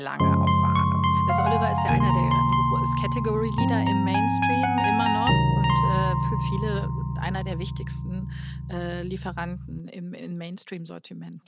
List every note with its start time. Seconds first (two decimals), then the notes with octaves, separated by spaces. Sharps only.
0.20 F#2 C#3 F3 G#3 C6
0.47 C6
0.76 C#6
1.04 C6
1.29 F5
1.38 F#5
1.46 G#5
1.78 A#5
1.88 C#2 C3 D#3 A#3 G#5
2.00 C6
2.09 A#5
2.31 C6
2.52 C6
3.57 G#2 F3 C4 A#5
3.87 A#5
4.15 G#5
4.42 G#5
4.63 F#5
4.78 A#5
4.84 G#5
5.06 A#5
5.27 C#2 C3 D#3 F#3 A#5
5.64 A#5
5.70 C6